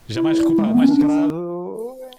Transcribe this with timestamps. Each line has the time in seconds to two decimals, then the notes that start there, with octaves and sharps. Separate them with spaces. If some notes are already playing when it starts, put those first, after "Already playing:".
0.15 E4
0.58 G#3
0.67 A3
0.74 B3
0.82 C#4
0.91 D4